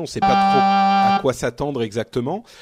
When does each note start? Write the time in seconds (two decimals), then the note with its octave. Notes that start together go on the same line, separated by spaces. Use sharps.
0.22 G3